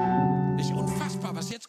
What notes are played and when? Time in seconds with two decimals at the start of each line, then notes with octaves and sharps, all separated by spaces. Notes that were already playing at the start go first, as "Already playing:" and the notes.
Already playing: B2 F#3 F#5 A5
0.17 C#3
0.47 F#3
0.76 G3